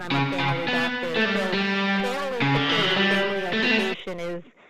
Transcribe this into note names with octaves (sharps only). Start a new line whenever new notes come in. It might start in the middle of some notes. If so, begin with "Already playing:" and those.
C#3
C#3
B3
A3
G3
G3
C#3
D3
E3
F#3
G3
A3
B3
A3